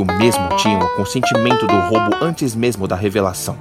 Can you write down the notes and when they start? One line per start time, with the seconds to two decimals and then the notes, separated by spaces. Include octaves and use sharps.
0.09 G#4
0.21 F#3
0.33 C#4
0.51 G3
0.65 A3
0.81 B4
1.23 F5
1.35 C#5
1.50 A4
1.69 F4
1.95 F4
2.12 F#4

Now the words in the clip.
o mesmo tinha o consentimento do roubo antes mesmo da revelação.